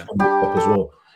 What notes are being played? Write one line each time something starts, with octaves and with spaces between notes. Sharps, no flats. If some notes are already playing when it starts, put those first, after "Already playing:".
G3 D4 G4
A4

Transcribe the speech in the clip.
a strong step as well